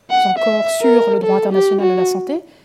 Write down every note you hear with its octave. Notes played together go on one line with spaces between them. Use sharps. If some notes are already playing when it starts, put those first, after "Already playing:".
F#5
E5
A#4
A4
G4
F#4